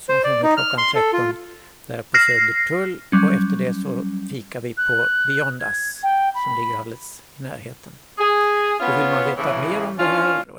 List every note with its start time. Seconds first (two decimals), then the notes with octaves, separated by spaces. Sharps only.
0.09 C5
0.24 D5
0.43 D#4
0.57 F6
0.78 C6
0.95 A4
1.13 F4
2.14 F6 A#6 C7
3.12 F#3 G3 C#4
4.77 F#6
5.60 G#6
6.03 G5
6.35 B5
8.18 G#4
8.80 B3 C#4 F4
9.36 A2 C#3 E3
9.98 E3 C#4 D4 F4